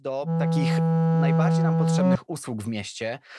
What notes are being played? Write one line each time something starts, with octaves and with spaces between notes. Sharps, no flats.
E3
F#3